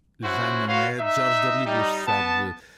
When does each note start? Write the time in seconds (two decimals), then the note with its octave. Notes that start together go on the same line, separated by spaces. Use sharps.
0.24 C#4 E4 F#4 C5 F#5
0.68 F#4 B4 C#5 F5 C6
0.99 D#4 E5
1.66 G3 D#4
2.07 B3 A5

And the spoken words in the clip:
já não é George W. Bush, sabe